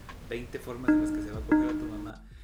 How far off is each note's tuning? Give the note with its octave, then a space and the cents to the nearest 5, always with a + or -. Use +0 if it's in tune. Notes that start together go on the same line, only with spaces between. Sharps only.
D#4 -25
D#4 -20